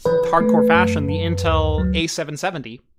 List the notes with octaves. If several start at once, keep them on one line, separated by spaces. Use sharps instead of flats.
E3 B4
A3
F#2
F#2
D2
F#3